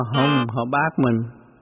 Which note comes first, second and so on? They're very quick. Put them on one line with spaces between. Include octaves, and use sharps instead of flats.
A#3 C4 G#4 C5 D4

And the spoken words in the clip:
không, họ bác mình.